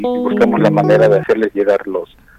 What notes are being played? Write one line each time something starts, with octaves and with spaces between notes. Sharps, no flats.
B3
G#3
D#3
F#4